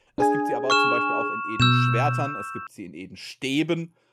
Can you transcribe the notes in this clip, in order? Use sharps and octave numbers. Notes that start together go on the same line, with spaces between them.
D4 G#4 G#5
C#6 F6 E7
B2 E6 G6 E7